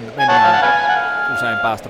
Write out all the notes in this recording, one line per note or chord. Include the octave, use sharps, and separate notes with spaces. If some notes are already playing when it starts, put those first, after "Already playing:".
G#5
C#5 F#5 A5
F5
F#5
B4 F5 G#5
F#5
F5